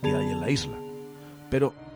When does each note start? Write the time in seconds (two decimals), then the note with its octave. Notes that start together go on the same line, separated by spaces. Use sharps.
0.03 D3 B3 G#4 A5 F7